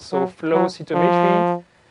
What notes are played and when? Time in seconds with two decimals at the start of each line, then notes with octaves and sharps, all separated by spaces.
0.12 F#3
0.53 F#3
0.94 F3